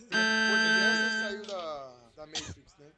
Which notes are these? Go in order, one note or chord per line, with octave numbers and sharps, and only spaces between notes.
A3 G6